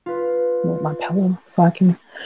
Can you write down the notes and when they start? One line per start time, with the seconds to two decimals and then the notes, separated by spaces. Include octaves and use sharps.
0.06 F4 B4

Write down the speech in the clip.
My pillow so I can